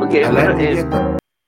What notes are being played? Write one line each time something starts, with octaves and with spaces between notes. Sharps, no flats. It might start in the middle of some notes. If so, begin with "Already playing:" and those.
Already playing: A2 G3 D4 F#5
D2 C3 D#3 A3
D#2 D#3 F#3 C4 G5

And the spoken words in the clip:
al año está,